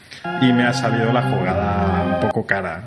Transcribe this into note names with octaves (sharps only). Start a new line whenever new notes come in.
F3 F5 G#5
B3
C3
C3
C3
G3
F2
F2
G3 G5
G#5
C4 D#5 G5